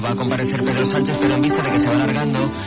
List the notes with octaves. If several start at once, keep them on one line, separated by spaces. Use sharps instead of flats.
G3
G3
G3
G3
G3
G3
D4
D4
G4
D4
D4
A3
A3
E4